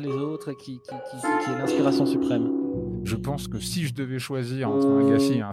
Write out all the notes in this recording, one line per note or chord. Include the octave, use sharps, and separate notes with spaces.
G#4 C#6
C5 G#5
D4 D#4 F4 A4 F5
C#4 D#4 F4 F#4 G#4 B4
B1 A#2 F#3
C#3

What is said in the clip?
les autres et qui, qui, qui, est l'inspiration suprême. je pense que si je devais choisir entre un Agassi et un